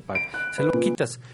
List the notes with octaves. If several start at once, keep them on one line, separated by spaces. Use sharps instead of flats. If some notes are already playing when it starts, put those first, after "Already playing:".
D7
F#6
B4
A#2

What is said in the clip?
paga. Se lo quitas.